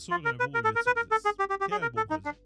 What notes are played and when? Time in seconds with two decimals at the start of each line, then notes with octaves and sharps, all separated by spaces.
0.11 F4
0.25 A#4
0.40 B4
0.54 A#4
0.64 A4
0.75 A#4
0.86 B4
0.96 A#4
1.11 A4
1.25 G#4
1.39 G4
1.50 G4
1.61 G4
1.71 G#4
1.82 A#4
1.97 A4
2.10 D#4
2.25 D4